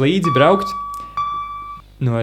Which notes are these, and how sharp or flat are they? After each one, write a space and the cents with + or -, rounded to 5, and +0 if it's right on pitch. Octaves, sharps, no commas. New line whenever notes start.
D6 -40
D6 -20